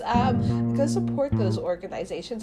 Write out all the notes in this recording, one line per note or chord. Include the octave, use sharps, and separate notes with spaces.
F#1 A2 G3 A#3
A#2 A#3
A2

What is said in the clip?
Um, go support those organizations.